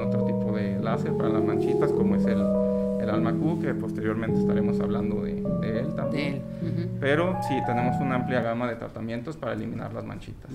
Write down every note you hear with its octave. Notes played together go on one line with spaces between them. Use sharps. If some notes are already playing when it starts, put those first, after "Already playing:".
Already playing: A#2 G3 B4 D#5
A#4
G2 D3 F#3 A3
A4
G#4
E4
F4
F#4
G#4
A4
D#2 D#3 G3 A#4
B4
D5
D#5
B4
G2 E3 G#3 E4
D2 C3 D#3 G3 G#4
D2 C3 F3 A3 D5
C#5
C#5
C2 A#2 F#3
D5
G#5
A5
G#5
F#5
G2 E3 A3 F#5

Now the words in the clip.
otro tipo de láser para las manchitas, como es el el Alma Q, que posteriormente estaremos hablando de, él también. Pero sí, tenemos una amplia gama de tratamientos para eliminar las manchitas.